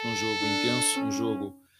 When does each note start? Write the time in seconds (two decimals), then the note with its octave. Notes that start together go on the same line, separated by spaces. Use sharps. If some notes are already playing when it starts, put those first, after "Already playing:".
Already playing: A4
0.39 D4
0.94 C#4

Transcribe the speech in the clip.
de um jogo intenso, um jogo